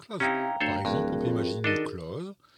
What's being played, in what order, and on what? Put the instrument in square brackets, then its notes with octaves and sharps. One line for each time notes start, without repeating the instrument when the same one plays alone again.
[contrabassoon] C3 [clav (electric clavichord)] C#4 D#4 E4 [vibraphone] F5 G5 A#5
[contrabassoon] D2 [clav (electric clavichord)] A4 C5 C#5
[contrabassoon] D1 [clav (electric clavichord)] G2 [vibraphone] F#4 G#4 A#4
[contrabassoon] F2
[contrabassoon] D#3 [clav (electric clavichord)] D4 A4 D#5